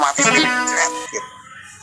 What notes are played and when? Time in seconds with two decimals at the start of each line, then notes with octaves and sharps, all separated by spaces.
0.18 C#4
0.24 A3
0.31 B3
0.37 D#4
0.43 B3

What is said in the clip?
mati sendiri cet gitu